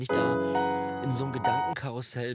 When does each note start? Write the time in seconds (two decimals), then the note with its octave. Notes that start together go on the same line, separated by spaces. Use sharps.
0.09 F#2 C#3 E3 G#4 B4
0.55 F#5 A#5
1.44 F#5 A#5